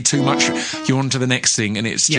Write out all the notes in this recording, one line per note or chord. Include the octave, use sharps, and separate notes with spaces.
A2 F#3 B3 D4 E4
D#4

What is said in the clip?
too much, you're on to the next thing, and it's Yeah.